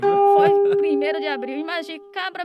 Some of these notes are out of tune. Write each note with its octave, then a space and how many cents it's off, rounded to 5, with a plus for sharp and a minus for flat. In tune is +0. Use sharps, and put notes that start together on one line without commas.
G4 +40